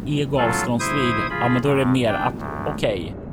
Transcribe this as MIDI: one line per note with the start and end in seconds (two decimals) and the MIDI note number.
0.38 0.64 54
0.38 0.64 65
0.38 0.64 69
0.79 1.27 64
0.79 1.27 72
0.79 1.27 87
0.79 1.27 92
1.30 1.58 65
1.30 1.58 68
1.30 1.58 83
1.62 1.92 43
2.08 2.27 62
2.08 2.27 79
2.38 2.73 38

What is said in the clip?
ego avståndsstrid, ja, men då är det mer att okej,